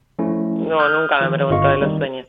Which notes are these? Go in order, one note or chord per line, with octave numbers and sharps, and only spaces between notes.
F3 A3 C#4 E4
D#6 F6 G6
D#3 F3
G1 D3 F4 D#5 F5 C#6
D#3 G3 C4 D#4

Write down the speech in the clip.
No, nunca me preguntó de los sueños.